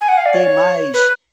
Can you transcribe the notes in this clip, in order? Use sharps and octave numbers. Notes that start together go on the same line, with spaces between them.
G#5
F#5
F5
D5
C#5
B4